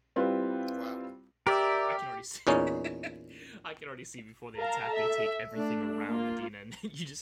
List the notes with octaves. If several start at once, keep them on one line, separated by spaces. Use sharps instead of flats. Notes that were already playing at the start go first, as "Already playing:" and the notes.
G3 C4 E4 F4 B4
G4 A#4 D5 E5
E2 A#2 C#4 D#4
A#4 F5 A5 A#5
A4 E5
A3 D4
A#3 F4